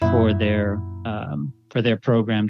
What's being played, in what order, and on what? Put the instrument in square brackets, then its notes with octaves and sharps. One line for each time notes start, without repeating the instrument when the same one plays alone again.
[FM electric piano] F#2 A#2 [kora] E4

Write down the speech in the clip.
for their um, for their program